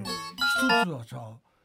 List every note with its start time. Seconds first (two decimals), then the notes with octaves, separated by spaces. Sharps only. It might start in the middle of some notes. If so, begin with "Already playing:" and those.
0.05 A4 C#5 A5
0.38 G#5 B5 F6 F#7
0.55 C5 E5
0.69 A#3 E5 A5 B5 A6